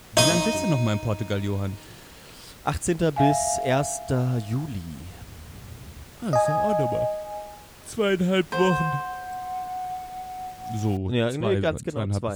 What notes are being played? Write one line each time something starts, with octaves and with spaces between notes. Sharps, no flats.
D#4 D#5
E5 F5 G#5
D#5 G#5
C5 F#5